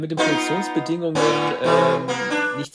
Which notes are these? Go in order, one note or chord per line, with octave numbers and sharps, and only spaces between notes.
B3 D#4 F4
A2 B3 C#4
G#2 E3
A#3 B3
D4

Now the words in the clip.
mit den Produktionsbedingungen ähm, nicht